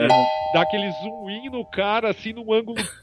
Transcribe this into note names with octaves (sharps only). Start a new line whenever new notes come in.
D#5 G5 A5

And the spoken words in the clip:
aham. dá aquele zoom in no cara, assim, num ângulo